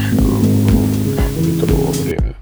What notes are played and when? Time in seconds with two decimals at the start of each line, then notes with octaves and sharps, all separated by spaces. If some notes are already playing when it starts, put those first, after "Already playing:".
Already playing: G#1
0.12 G#1
0.42 G#1
0.73 G#1
1.05 C#3
1.36 E3
1.68 C#3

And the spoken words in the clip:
э, там, в метро во время.